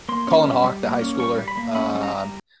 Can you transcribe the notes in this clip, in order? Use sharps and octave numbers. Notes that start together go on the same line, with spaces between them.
A#3 C6
C#4
G3
G3
A#3
C#4
G3 C#6
G3
B5
A#3
C#4 B5
G3
A#5
G3